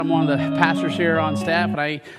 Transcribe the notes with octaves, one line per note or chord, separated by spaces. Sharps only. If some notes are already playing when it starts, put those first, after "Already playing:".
Already playing: C#4
D#3
E5
C#4 D#5
D#5
F#3 C#5
D#5
G#2 E5
G#2 C#5
G#2 F#4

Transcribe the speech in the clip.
I'm one of the pastors here on staff, and I